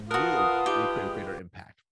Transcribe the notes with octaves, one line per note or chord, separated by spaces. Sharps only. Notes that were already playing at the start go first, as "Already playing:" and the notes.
F4 F#4 A#4 B4 F#5 A5 D#6
D#4 G4
G#3